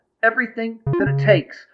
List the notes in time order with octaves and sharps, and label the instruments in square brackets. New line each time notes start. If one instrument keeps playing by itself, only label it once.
[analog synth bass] C#3
F4
C#4
C#3